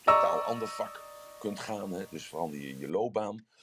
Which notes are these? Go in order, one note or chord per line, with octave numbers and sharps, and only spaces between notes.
D5 D#5 A#5 C#6 E6